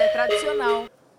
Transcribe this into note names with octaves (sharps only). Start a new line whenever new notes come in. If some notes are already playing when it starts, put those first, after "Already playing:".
Already playing: D#5
G#4
G#4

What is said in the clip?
é tradicional